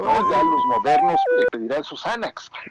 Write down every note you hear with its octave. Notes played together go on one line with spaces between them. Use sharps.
A5
C6
B5
F#5
G5
G5
B4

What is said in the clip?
Ya los modernos eh, pedirán sus Anax.